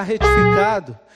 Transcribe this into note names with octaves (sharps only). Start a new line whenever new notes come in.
C2 G#4
A#2 F#3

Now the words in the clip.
retificado,